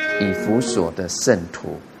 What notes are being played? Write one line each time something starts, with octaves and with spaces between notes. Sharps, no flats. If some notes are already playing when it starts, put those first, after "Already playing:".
Already playing: D#4
G#4
F#3
A#3
A#3
F#4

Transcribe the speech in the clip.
以弗所的圣徒，